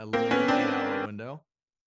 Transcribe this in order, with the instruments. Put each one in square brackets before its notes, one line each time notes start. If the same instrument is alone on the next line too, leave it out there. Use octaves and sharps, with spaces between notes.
[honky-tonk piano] A#3 C4
B3 C#4
C4 D4